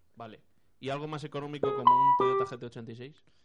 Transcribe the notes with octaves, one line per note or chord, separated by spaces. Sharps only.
G#4
B5
G4